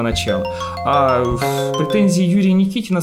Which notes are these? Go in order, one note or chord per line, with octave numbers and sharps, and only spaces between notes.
F2 F5
C5
A#5
C#6
F5
C5
A#5
C#6
C3
C#3 F5
C5
C6
C5